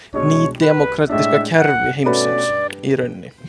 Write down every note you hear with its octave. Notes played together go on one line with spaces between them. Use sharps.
B2 G#3 D4 C#5
B4
A2 G#3 D4 E5
F#5
B2 A3 C#4 F#4 B4 D5